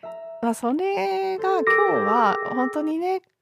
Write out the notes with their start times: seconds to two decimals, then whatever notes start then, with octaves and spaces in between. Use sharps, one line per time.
0.03 E5 A#5
1.38 A4 C5
1.67 G4 A#4 D6 E6 A#6
1.94 G#4 G5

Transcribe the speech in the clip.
まあ、それが今日は本当にね